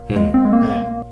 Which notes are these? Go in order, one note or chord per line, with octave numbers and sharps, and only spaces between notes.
G#3
C4
G#3
A#3
A#3